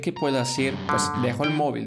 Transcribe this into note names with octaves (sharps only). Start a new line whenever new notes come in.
A#5
F#2 G3
D3
G#2
E3 G5